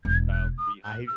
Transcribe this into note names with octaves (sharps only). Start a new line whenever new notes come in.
E1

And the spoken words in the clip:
dial 300.